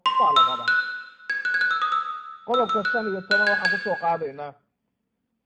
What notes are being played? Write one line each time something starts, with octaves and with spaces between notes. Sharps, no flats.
C6
E6
F#6
G#6
F#6
G#6
F#6
E6
D#6
E6
E6
E6
F#6
F#6
G#6
G#6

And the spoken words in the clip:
baa la rabaa. Qodobka shan iyo toban waxaan ku soo qaadaynaa.